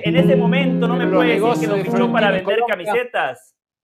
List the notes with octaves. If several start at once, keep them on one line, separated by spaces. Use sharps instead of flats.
E3
F3 G#3
C4
D#4
D#3
A#3